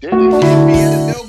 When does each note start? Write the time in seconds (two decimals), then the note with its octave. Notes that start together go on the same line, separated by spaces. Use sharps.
0.12 A3 F#4
0.32 D4
0.42 D3 E4
0.72 D3